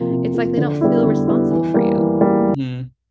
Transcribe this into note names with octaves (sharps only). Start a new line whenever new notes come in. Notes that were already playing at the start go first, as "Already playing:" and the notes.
Already playing: C3 F3 A#3
C3
F3 A#3
D3
G3 B3 E4
D3
G3 B3 E4
E3
G3 A#3
E3
G3 A#3